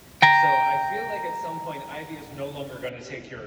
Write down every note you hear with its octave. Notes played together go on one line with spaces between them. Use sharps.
G5 A#5